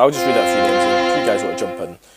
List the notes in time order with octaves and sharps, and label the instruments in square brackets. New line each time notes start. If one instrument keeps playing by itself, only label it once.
[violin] C4 F4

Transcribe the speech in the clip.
I'll just read out a few names, and if you guys want to jump in,